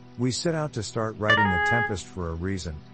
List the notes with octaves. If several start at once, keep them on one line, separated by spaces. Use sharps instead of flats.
D5
A#4
G#4